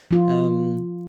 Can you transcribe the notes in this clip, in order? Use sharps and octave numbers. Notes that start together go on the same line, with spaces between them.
F3 F4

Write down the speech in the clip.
Ähm,